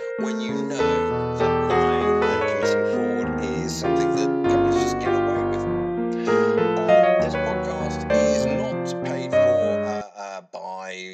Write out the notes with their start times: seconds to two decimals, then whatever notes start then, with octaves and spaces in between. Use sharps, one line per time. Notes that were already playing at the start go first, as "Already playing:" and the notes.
Already playing: A#4 C5
0.18 A3
0.49 C#3
0.79 E2 A4 B4
1.10 B2
1.40 E2 G4 A4
1.70 E2 F#4 G#4
2.01 G#3 F#4 G#4
2.21 A4 B4
2.32 G#2
2.41 B4 C#5
2.62 G#2 A#4 C5
2.93 B3
3.23 D#2
3.54 E3
3.84 C#3 F4 G4
4.14 C#3
4.44 G1 F4
4.76 G1 F#4
5.05 G1 F4 G4
5.36 G1
5.67 F3
5.97 A#3
6.27 A2 G#4 A#4
6.57 F3 A4 B4
6.88 F#3 D#5 F5
7.03 C#5 D#5
7.19 D#2
7.34 B4 C#5
7.50 F#3
7.80 D#2
8.10 A3 C5 D5
8.40 C3
8.72 F3
9.02 C3
9.32 G2 C#5 D#5
9.62 G#3